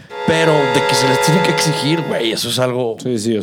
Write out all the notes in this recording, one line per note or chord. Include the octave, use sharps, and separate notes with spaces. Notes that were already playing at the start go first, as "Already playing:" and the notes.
G#4 B4 C#5 F5 A5 A#5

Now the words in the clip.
Pero de que se les tiene que exigir, güey, eso es algo Sí, sí, o